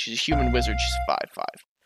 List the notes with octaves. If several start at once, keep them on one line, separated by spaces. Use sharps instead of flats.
B1 F5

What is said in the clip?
She's a human wizard. She's a five five.